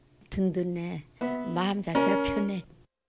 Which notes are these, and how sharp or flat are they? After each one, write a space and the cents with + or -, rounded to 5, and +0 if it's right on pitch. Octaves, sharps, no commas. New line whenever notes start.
B3 +0 E5 -25
C#4 +20 A#4 +15 A#5 +45